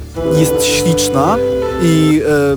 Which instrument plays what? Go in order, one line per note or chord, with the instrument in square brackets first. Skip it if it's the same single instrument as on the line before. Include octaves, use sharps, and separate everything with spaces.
[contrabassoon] E3 [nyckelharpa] B4
[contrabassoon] C3
D3
E3
D3
[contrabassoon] C3 [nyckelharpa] B4
[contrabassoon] C3 [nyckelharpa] A4